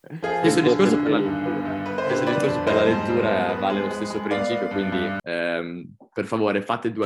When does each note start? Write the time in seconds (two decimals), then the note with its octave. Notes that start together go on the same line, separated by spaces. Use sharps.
0.22 F3 F4 G#4
0.43 D3
0.63 D3
0.84 D3
1.05 D#3
1.25 G2
1.46 B3
1.65 G2
1.86 B3 B4
1.98 C5
2.06 D3 G4 B4
2.26 B3 B4 D5
2.48 F2
2.67 G3 C5 D#5
2.87 G#2
3.09 G3
3.28 B3
3.49 B3
3.70 G#3
3.91 G#3
4.10 G#3
4.31 B3 D5 F5
4.51 B3
4.71 G2
4.92 G2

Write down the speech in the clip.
stesso discorso per la lettura. Stesso discorso per la lettura vale lo stesso principio, quindi ehm, per favore fate due